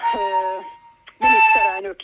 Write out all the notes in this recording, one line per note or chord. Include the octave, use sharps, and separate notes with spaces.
A#5
A5